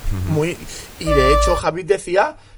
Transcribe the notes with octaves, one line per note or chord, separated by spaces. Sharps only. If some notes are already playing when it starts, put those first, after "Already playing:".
A1 D5